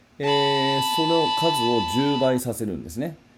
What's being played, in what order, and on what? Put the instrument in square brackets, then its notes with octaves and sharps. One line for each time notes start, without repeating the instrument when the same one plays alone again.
[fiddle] A5 B5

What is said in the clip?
えー、その数を10倍させるんですね。